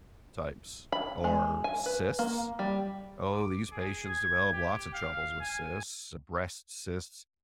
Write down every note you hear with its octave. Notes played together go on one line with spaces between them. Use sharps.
B5
G#3
G#5
B4
A#3
G3
D6
G#4
G#6
G4
F5
G#5